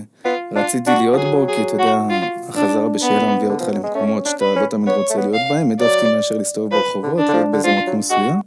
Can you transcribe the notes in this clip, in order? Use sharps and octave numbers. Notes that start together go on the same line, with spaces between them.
B3 F4
D4 F4
D4 F#4
F3
F#3 G#4
G#4
F#4
F4
D4
B3
D3
F3
F#3
G#3
A3 C#4
D4
B4
C#4
B3 C#5
A3
B3
F5
F#3 D5
F3 B4
D3
D4
D3
F3
D3
F3 F4
F#3
G#3 F#4